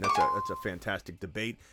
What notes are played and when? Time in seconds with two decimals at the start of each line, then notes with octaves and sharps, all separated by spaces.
0.04 D6
0.09 C#6
0.15 G#5
0.20 C6